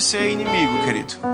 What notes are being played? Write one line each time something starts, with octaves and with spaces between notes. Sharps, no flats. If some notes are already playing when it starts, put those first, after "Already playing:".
B2 G#3 C#4 G#4
B1 A4
B2 G#3 C#4 G#4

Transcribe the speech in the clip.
ser inimigo, querido.